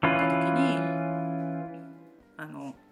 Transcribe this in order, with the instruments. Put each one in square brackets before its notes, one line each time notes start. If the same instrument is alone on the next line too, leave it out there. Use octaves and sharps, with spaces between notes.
[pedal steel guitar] E3 C#4 F4 B4